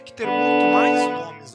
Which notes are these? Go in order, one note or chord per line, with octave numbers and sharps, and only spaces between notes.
D3 B3